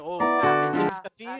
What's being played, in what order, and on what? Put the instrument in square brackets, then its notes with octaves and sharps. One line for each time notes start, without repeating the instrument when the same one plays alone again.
[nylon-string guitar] B3 E4 [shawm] D5 [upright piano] A#5
[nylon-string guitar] D3 [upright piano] F#4
[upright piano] D3 F3 G#3